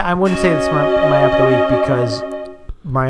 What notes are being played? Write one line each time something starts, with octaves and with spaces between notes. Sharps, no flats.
C#4 F#4 D#5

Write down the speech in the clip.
I wouldn't say it's my my app of the week because my